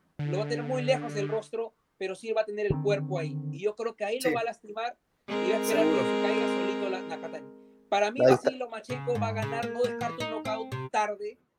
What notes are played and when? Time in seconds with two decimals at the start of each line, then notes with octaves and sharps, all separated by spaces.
0.19 D3
2.70 D3 D#3 C4
5.28 G#3 C4 A#4
8.90 C#3
9.15 G#2
9.42 C#3
9.63 A#3
9.84 A#3
10.01 E3
10.20 D#4
10.45 C4
10.72 C3